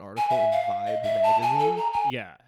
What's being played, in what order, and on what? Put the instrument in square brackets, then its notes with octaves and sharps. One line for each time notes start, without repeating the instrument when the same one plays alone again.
[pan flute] G#5
E5
F5
D#5
E5
A5
G#5
A4
A#5
G#5